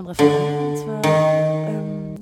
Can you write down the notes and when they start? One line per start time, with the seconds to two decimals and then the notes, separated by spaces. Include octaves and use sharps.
0.19 D3
1.03 D#3